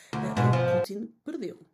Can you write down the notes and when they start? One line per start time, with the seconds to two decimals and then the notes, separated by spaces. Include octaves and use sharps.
0.13 D2
0.37 G#2 B2
0.53 F3